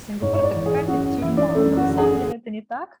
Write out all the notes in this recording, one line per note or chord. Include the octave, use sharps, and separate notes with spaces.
G#2 C#5
C#5
D5
E3
G#4
F#2 F#4
E3 E4
D4
F#2 A3
F#4
D3
G#4